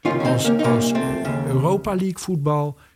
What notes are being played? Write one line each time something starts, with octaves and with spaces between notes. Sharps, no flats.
C#2 C3 D#3 C#4 F4
C#4
C4 D#4
A#3 C#4
D#4
A#2 A#3 C#4
C2
A3 C4
D#2 C#3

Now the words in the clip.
als, als eh, Europa League voetbal.